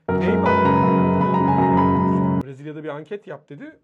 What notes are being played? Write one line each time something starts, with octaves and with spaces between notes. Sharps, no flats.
F#2 A#4
G#3 A#4
F#2 B4
C#3 A#5
F#2
G#3
F#2 B5
A#5
C#3
G#5
F#2 A#5
G#3 B5
F#2
C#3